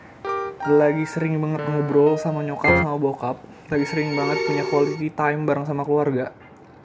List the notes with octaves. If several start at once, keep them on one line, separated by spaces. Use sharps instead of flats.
G4 A#4 D6
G5 A#5 F6
D3 D4
D#5
F2 C#3 C7
A#4 A5 C#7
F#4 G4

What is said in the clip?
Lagi sering banget ngobrol sama nyokap sama bokap. Lagi sering banget punya quality time bareng sama keluarga.